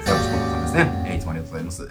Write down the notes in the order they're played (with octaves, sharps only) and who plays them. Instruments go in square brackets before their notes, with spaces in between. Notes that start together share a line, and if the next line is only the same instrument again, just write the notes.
[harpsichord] D#2 G#2 F#3 G4 D5